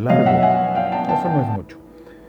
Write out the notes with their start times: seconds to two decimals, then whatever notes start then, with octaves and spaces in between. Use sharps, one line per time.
0.09 B2 F#3 D#5 F5
0.26 E5 F#5
0.42 F#5 G#5
0.75 F5 G5
0.92 G5 A5
1.09 G5 A5
1.25 G5 A5